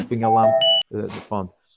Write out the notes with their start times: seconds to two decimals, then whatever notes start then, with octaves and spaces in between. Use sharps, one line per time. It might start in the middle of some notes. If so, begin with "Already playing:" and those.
0.23 G5
0.43 E5
0.61 F#7